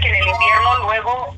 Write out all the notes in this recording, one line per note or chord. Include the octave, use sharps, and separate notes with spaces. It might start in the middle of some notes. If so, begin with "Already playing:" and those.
D#6
A#5
F5
C#6